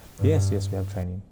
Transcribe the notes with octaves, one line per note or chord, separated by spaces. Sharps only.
G2